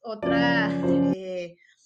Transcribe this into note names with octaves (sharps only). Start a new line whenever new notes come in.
F#2 C#3 F3 D5
F#2 C#3 F3 C5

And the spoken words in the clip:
otra, eh,